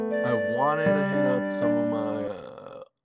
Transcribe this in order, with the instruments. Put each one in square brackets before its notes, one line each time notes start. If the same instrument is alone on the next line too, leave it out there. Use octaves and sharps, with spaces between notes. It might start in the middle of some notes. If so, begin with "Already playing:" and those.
Already playing: [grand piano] A3 B3
[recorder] D5
[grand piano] G3
D4
D4